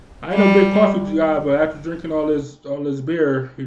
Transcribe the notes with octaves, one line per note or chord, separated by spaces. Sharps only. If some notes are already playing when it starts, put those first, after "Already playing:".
G3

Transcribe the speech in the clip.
I ain't no big coffee guy, but after drinking all this all this beer, you